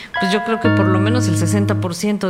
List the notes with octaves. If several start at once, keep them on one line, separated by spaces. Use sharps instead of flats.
F5 B5 G#6
G#2 D#4 C#6 F6 A6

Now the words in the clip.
pues yo creo que por lo menos el 60%